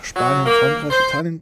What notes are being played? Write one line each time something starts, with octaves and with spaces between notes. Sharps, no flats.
F#3
A#3
C5